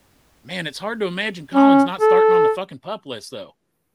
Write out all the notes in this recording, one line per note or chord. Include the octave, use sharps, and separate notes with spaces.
C#4
A4